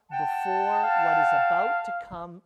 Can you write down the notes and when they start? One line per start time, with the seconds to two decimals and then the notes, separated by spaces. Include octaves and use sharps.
0.12 F#5 G5 A5
0.84 F5